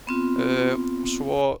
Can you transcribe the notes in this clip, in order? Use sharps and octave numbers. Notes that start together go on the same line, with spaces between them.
B3 C4 F4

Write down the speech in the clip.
uh, og svo